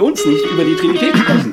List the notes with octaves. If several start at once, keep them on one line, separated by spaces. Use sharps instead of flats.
G#4
G#4
F#4
D#4
A#3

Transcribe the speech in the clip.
uns nicht über die Trinität sprechen